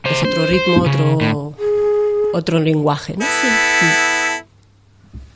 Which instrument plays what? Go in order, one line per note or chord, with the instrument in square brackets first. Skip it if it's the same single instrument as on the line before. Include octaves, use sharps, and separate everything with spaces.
[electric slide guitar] C#3 C5
C5
C5
C#3
A2
[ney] G#4
[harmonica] B3 E4 A4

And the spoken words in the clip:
Es otro ritmo, otro, otro lenguaje, ¿no? Sí. Mm.